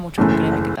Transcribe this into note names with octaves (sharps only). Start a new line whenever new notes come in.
F#1 F#2 E3 A3